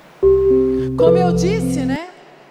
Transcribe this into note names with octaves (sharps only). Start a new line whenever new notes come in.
C2 G4
C4
C3
B4
F3 A4
C2
C4